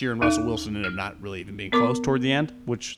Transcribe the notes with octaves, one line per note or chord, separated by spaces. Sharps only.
D#2 D#4 F#6
F6
B3 A#4 D6